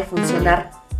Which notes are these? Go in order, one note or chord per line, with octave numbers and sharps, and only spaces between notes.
G#3
D#3
B3
D3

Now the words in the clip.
a funcionar